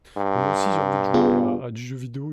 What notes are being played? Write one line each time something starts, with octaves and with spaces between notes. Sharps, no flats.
G2
B3 F4 G#4